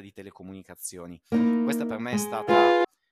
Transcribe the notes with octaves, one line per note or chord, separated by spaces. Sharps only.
A#3 D#4 E4
G#3
F4 G#4 B4 G#5